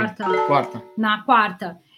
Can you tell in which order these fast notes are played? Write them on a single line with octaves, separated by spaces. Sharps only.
A#5 F#4 A4 D5 A5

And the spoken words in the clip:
quarta, Quarta. na quarta,